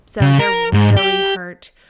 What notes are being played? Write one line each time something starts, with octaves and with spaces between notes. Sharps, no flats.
C#3
A#4
G#2
G4